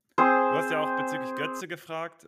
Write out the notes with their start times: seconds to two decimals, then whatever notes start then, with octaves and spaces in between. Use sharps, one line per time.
0.18 C4 G#4 C5